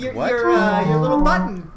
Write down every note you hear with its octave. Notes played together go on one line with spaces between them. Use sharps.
F4
G3
F#3
D#3
D4
F#3
F#3